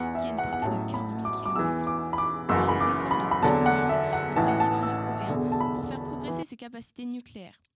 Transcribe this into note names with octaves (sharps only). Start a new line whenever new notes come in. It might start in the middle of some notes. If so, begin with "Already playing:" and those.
Already playing: E2 E3 F#5
E5
F#5
F#5
A1 A2 F#3 A5
B5
D6
D6
E2 E3 E6
D6
B5
D6
F#1 F#2 E3 E6
B5
D6
B5
B5
E2 D3 F#3 A5
F#5
E5
F#5
A1 A2 E3 A5
F#5
A5
E6
E1 E2 D3
A5
B5
E3